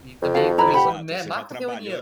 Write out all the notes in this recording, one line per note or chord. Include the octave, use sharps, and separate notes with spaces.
F2
F#4 A4 F5
E4 A#5 B5
G4 F#5 B5